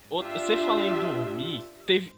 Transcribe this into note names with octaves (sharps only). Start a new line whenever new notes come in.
D4 F4 G4 E5